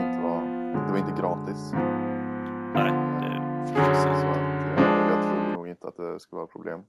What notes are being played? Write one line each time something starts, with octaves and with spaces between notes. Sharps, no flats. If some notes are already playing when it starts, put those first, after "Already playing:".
Already playing: F3 B3 F4
F#2 D3 G#3
G#2 F3 B3
D3 F3 B3 F4
F#2 D3 F#3 C#4 G#4
F3 G#3 D4